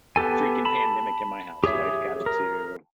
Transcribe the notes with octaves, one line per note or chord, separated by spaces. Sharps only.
B3 G4 A4 G#5
A5 B5
G4 G#4 C#5 E5
A#4